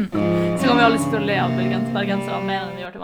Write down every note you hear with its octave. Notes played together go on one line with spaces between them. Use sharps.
G#2 F3
G2 E3 C#4
C#3
C3 A#3
G3